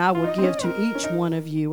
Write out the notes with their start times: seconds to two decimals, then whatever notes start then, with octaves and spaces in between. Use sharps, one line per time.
0.15 F4
0.24 D#4 D#5
0.38 C4
0.44 C#4
0.63 C4 A#4
0.95 C#4
1.04 D#4